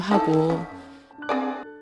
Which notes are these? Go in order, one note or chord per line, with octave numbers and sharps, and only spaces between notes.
D#4 E4 A4
C#4
C4 G#4 D5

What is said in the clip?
하고